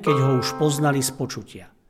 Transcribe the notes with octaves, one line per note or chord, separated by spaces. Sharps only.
C4 D#4 A4 C#6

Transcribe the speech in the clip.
keď ho už poznali z počutia.